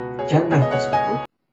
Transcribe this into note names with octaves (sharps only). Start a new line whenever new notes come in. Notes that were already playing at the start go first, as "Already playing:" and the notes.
Already playing: C#2 B2 B3 F#4 B4
G#4 C#5
C#2 B2 B3 G#4 C#5
D#5
C#5 F#5
D#5 G#5